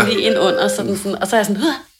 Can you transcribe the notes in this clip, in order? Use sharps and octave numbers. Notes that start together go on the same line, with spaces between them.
B4
G4
C5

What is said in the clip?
ja. lige ind under, så den sådan, og så er jeg sådan, Hua,